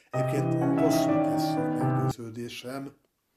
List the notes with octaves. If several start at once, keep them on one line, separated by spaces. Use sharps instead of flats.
C3 D#5
E3
C#4 F#5
E5
D#3
D#5
D#3 D5
D#3
B3
C3